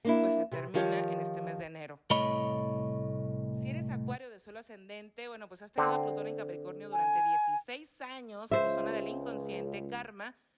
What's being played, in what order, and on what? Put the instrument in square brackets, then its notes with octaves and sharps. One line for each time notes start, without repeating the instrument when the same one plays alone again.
[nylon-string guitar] A#3 D4 E4
C3 B4
D#3 F3 F4 G4 C#5
[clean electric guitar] C2 A2 A3 C#5 D#5 B5
[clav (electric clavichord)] D3 C4
[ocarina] G#5
[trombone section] C#2 [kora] C5 E5